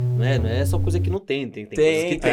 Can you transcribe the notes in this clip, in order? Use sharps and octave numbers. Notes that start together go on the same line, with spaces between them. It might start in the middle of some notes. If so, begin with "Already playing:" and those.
Already playing: B2
E2
F#2